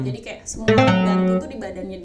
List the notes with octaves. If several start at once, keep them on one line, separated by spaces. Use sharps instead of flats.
A3
C4
F#3